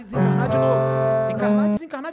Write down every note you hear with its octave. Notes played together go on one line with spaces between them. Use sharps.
C#3 F#3
C3 A3
G#3